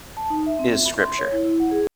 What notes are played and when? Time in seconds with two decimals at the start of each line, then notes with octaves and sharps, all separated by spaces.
0.17 A5
0.30 D#4
0.46 E5
0.59 C4
0.73 E5
0.86 B5
0.99 C6
1.19 C#5
1.32 E4
1.45 E4
1.60 F#5
1.71 G#4